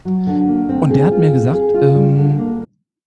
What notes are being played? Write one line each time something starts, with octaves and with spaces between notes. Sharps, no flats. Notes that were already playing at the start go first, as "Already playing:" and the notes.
F#3
D3
A#3
C4
G#4
F4
C4
G#4
F4
G3
D3
A#3